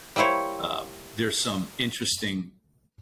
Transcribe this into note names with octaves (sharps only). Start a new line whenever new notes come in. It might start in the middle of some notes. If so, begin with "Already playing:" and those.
G3 A#3 E4 C5 C#5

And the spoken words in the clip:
uh, there's some interesting